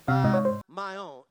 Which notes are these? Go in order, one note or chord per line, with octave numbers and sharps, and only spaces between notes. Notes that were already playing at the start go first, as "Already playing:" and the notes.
C3 F5
G#2 D#5
C#5
C5